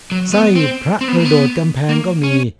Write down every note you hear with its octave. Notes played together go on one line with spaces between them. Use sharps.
F#3
B3
C4
C4
B3
A#3
B3
A#3
C#4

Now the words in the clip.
ไส้พระกระโดดกำแพงก็มี